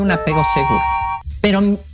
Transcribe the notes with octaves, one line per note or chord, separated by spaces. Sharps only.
A4 D#5
G5 A#5 C#6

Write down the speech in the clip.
un apego seguro. Pero,